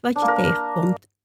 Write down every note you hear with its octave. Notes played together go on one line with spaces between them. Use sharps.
D4
A#3
A#4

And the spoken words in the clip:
wat je tegenkomt.